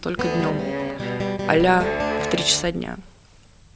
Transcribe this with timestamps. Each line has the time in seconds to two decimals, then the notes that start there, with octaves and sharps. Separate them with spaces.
0.19 D2 D3 B3
0.40 G3
0.59 C#3 B3
0.80 G3
1.00 B2 G3
1.20 G3
1.39 B2 G3
1.60 G3
1.80 D2 D3 A3
2.00 D4
2.20 D4
2.40 D4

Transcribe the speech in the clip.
только днем, а в три часа дня.